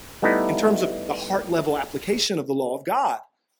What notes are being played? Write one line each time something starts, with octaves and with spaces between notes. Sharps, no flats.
G3 A3 B3 D#4 E4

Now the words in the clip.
in terms of the heart level application of the law of God.